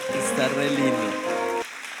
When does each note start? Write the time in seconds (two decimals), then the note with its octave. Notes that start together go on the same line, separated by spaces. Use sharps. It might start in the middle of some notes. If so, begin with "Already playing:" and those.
Already playing: C5
0.09 G#3 C4
0.25 A#3 C#4
0.75 C4 D#4 C5
1.25 C#4 F4 A#4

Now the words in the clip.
está re lindo.